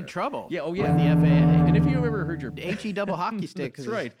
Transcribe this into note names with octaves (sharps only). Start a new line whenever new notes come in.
E2 D3